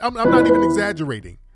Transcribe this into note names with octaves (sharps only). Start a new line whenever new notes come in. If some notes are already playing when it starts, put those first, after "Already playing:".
E2 E3 B4
B4
B4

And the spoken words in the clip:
I'm, I'm not even exaggerating.